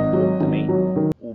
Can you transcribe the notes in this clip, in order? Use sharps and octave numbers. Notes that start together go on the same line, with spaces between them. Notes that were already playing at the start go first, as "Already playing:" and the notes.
Already playing: G#1 D#5
F#3
G#1
F#3
D#3